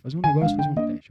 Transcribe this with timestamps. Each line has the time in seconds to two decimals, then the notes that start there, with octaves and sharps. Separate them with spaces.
0.24 D3 G#5
0.41 G#3 D4 F5
0.59 D#3 G5
0.76 A#3 D4 D#5